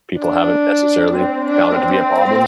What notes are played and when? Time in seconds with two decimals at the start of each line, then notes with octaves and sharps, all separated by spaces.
0.20 D4
1.14 C4
1.45 D4
1.76 C4